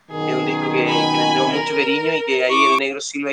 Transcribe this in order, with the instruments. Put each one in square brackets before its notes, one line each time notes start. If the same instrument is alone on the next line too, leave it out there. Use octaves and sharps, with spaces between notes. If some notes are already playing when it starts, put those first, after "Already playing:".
[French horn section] F#2 B2 D#3 [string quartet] G#4
[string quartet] G#5 B5
A#4
[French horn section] E4 [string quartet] C#6 D6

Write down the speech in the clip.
es un disco que, que le tenemos mucho cariño y que ahí el negro Silva